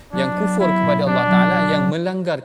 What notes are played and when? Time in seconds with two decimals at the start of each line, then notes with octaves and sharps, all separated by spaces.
0.13 F#3 D4
0.36 B3
0.59 B3 E4
0.83 B2
1.06 F#3 D4
1.30 F#3
1.53 F#3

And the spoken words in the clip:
yang kufur kepada Allah Taala yang melanggar